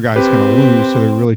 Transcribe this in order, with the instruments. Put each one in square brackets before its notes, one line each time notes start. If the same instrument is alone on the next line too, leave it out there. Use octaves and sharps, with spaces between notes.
[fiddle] C4 [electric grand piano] G4 B4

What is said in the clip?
guy's going to lose, so they're really